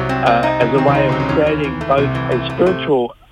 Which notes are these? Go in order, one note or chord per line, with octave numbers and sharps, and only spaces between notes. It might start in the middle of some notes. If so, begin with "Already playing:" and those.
Already playing: C2 C3 F#3
C4
C4
D#4
C#3 F#3
D#3 C4
C#2 C#3
D#4
C3 F#3
C#3
D#2 D#3 C#4
E3
E3
A3
C2 C3 A3
E3
A3
A3
A2
C3 A3